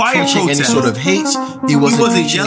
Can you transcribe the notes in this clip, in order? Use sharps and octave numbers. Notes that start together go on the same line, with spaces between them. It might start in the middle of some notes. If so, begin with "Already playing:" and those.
D#4
C#4
A#3
C4
C#4
D#4
C#4
C4
C4
A#3
C#4
A#3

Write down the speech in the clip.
quiet preaching any sort of hate. He wasn't, wasn't preaching